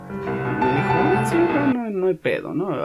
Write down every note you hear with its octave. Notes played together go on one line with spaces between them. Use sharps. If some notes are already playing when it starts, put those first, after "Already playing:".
Already playing: F#1
G3
C2
B2
C2 A5
G3 G5
F#5 A5
C2
A3
B1
B2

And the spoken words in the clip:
Y me dijo, "Ah, sí, no no no hay pedo, ¿no?